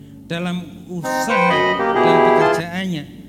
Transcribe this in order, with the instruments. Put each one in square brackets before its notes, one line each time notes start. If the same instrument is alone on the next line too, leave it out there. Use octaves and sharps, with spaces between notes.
[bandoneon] C4 D#4
B4 C5 G5 C#6
F#2 D#5 B5
A#3 G4
B2 E4 G4 G#4
E3 F4 G#4 A5 C6